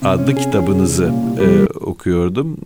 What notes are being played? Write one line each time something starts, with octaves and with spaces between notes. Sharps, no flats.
C3
C#4
G#4
C#4
C2
C2
A#2
C2
G3